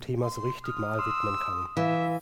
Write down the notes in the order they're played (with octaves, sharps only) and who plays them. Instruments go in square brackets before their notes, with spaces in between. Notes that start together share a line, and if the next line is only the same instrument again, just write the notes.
[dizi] C6
[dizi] D#6 [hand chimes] F6
[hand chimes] C6 [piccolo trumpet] E6
[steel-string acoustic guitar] E3 [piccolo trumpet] E5 [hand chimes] F5